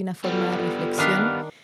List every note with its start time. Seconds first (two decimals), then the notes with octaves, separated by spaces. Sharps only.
0.24 G3 B3 F4 A4
0.98 D#3 D4 B4 F5